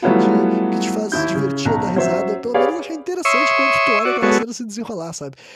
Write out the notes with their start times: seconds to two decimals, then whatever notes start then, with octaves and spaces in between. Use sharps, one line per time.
0.02 E3 F#3 G3 A3 B3 F4
1.12 D#2 E4 G6
1.34 C#3
1.65 B1 A#5
1.96 F#3 C#4 C5 E5
2.54 G4 G#4 B4 C#5 D5 F5
3.25 C#5 E5 C6 C#6 D#6 E6
4.05 F#4 D5
4.22 G#3 B3 F#4 A4 C#5